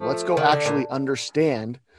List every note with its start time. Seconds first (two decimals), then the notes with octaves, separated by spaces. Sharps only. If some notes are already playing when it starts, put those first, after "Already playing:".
Already playing: F3 A3
0.37 D#3
0.52 D3
0.66 A#2